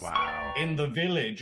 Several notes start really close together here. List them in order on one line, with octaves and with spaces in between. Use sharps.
C#6 B4 G5 A#5 D5